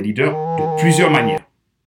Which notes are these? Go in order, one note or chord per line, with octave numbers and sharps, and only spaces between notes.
C3
D#3
E3
D#3
E3
D#3